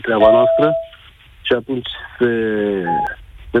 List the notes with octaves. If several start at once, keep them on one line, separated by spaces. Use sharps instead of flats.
E5
G#5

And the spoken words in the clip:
treaba noastră și atunci se, se,